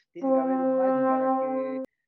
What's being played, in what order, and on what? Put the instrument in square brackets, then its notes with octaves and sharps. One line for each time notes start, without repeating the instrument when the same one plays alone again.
[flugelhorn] C4